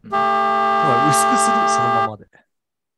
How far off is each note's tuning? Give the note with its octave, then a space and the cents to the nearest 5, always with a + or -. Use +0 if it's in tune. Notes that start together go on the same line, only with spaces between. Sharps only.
A3 +20 G4 +30